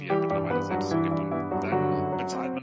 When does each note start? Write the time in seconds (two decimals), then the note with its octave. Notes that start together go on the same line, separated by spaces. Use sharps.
0.10 E3 G3 G4
0.30 G2 G3 G4
0.50 B3 B4
0.70 G2 F#3 F#4
0.91 E3 E4
1.11 G2 E3 E4
1.31 E3 B3 E4
1.51 G2 F#3 F#4
1.72 D3 F#3 F#4
1.92 F#2
2.12 F#3
2.32 C4